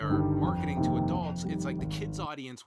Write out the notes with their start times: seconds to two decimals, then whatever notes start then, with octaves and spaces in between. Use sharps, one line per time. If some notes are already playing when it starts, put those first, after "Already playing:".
Already playing: G1
0.10 G2 D#3 G3
0.44 F2
0.77 C3 D#3 A#3
1.11 F2
1.45 D#3 G3
1.79 G#1